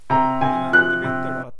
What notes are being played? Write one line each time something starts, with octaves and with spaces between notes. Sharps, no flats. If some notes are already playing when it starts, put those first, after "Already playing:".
C3 A#5
C3 G#5
F3 F#6
C3